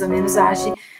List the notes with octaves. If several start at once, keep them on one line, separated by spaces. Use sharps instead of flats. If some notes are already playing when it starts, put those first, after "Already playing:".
Already playing: C#3
F#3 B4 D#5
D#5 F#5
F#3
C#5